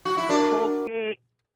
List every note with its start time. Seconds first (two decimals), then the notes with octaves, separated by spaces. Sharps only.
0.05 F#4
0.17 E4
0.29 D4 F#4 A#4